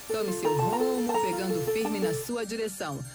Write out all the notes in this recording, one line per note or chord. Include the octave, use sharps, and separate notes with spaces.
A4
F4
A4 A#5
F4 A5
A#5
A4
A4
A5
A4 A#5
F4
A4
A4
D4 A5
A4